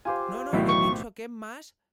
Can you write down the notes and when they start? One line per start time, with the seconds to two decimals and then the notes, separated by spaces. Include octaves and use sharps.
0.05 F4 G4 C5 G#5
0.53 B1 E2 A2 D#3 F#3 E4
0.68 C#6